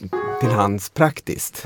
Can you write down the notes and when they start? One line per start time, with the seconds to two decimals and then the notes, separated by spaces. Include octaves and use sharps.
0.13 F#4 G#4
0.28 F#5
0.44 D#4 C5